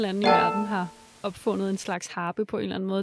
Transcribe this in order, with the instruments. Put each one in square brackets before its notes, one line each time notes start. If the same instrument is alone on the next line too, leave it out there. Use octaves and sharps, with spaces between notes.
[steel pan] A#3 A4 [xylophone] D5 F#5 A5